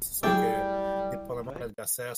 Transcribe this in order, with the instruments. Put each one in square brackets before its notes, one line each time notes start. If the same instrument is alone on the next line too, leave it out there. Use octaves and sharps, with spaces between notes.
[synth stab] F#3 A3 [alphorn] G3 [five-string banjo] E4 G#4 [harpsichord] D5 G5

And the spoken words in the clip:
c'est sûr que dépendamment de l'adversaire,